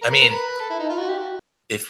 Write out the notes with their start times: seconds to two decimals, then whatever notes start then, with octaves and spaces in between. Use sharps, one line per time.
0.02 A#4
0.11 B4
0.21 A#4
0.31 B4
0.60 A4
0.70 E4
0.79 D#4
0.90 F4
0.98 F#4
1.09 G4
1.18 F#4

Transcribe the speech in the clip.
I mean, if